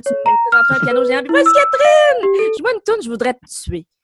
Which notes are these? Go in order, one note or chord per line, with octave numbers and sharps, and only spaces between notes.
C#5
A#5
F6
B4
E4
E6
F5
G4
A4